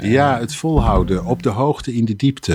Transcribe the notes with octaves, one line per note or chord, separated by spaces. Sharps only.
G3
F#3
F3